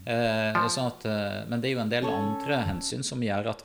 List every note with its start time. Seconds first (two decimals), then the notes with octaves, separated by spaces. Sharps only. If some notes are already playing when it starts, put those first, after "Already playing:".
0.55 F3
2.02 C#4 A4 C#5